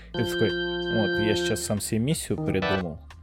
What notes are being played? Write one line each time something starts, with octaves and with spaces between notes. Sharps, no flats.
F3 G6
D#3
B4 D5 E5 F#5 G5 A5